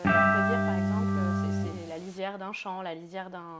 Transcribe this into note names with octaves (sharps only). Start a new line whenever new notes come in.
G2 G4 E5